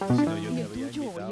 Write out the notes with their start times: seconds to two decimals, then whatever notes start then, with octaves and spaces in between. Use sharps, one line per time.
0.01 G3
0.10 B2
0.18 D4
0.27 E3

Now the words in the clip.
Si no, yo y te el habría tuyo, invitado.